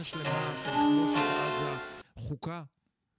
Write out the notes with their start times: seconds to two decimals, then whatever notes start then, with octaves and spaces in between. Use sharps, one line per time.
0.13 F4
0.25 C3 D#3 F#3
0.65 G#3 D4
1.14 A3 C4 F4 F#4